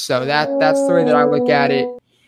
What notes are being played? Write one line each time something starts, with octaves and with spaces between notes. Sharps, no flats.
A#3
C#4
B3
B3
B3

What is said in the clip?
So that that's the way that I look at it.